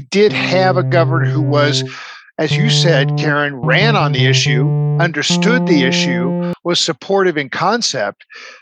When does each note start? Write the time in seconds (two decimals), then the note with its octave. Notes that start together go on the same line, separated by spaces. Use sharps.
0.29 C3
2.51 D3
3.63 D#3
3.81 D3
4.00 D3
4.18 C3
4.46 D3
5.30 F3